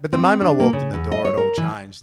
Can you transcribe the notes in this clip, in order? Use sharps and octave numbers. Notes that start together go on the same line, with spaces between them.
C4
D4
A#3
C#3
E2
D#5
C#5
A#4
E3